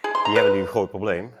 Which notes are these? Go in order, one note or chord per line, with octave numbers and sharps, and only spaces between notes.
G#4
C6
A#5
B4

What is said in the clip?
die hebben nu een groot probleem.